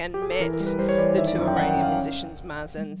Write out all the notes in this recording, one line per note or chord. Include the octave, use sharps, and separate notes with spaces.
G4
G#4
A4
E3 A#4
A#4
G3
B4
G3 C5
C#5
E3 D5
D#3 E5
D5
F#2 E5
G5
D#3 F#5
G5
C#4
F5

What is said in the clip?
and met the two Iranian musicians, Maz and mm.